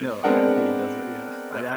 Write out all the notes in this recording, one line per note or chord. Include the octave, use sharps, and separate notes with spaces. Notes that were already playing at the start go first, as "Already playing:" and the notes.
G#3 B3 C4 D4 A#4 F#5